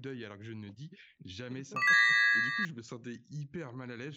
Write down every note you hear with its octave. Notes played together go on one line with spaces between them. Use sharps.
D6
B6
G#6
A#6
B6